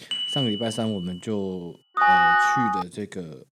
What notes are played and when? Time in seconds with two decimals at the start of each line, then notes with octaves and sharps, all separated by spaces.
0.11 F#7
1.97 F#4 G#5 D#6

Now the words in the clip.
上个礼拜三我们就呃去了这个